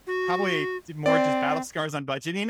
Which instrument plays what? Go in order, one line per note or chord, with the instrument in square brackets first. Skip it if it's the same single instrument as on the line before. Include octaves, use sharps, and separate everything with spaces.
[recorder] F#4
[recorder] C4 [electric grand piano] D5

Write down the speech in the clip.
Probably more just battle scars on budgeting.